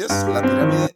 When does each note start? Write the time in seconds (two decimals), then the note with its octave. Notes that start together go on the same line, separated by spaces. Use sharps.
0.09 G2
0.27 G4
0.43 C4
0.61 D#3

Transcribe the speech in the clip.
es, la pirámide